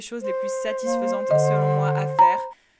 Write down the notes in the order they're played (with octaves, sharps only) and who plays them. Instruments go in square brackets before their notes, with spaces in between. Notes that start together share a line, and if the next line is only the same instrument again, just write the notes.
[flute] C5
[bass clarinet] A#3
[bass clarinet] D3 [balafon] D#5
[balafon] A#5 B5